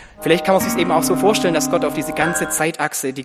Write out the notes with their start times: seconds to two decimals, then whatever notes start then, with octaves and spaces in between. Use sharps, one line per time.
0.16 D#3 G#3
0.61 A#3 C#4
0.76 D3 C4
2.21 C#5 F6 G6